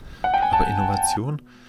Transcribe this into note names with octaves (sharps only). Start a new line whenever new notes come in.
F#5
G5
G#5
A5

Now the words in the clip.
Aber Innovation